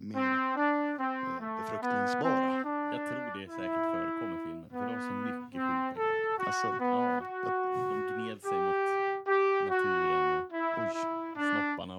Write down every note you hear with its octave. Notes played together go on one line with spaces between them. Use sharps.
C4
D4
C4
A3
B3
C4
D4
E4
B3
C4
A4
F#4
B3
F#4
G4
G4
F#4
E4
E4
D4